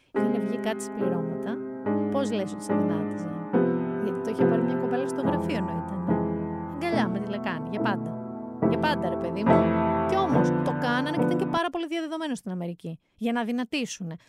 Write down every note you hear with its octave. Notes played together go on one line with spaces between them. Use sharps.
C3 G#3 C4
C3 G#3 C4
G#2 G#3 D4
G#2 G#3 D4
C3 F3 B3
C3 F3 B3
F2 E3 G#3
F2 E3 G#3
B2 A3 E4
B2 A3 E4
F2 C3 E3 A3 E4
F2 C3 E3 A3 E4
D3 F3 B3
D3 F3 B3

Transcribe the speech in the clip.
Είχαν βγει κάτι συμπληρώματα. Πώς λες ότι σε δυνάτιζαν; Γιατί το είχε πάρει μια κοπέλα στο γραφείο ενώ ήτανε. Αγκαλιά με τη λεκάνη, για πάντα. Για πάντα, ρε παιδί μου. Και όμως το κάνανε και ήταν και πάρα πολύ διαδεδομένο στην Αμερική για να δυνατήσουν.